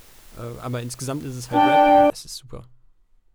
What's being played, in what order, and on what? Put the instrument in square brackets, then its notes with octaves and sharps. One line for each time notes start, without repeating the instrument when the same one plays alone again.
[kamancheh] D4 G5